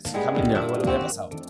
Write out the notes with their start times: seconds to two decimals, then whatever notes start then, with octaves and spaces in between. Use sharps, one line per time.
0.14 G3 G#3 B3
0.35 D3 D#3
0.55 A#2 D4 E5
0.86 A#3 C4 F#4 G4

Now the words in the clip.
Si Hamilton igual hubiera pasado.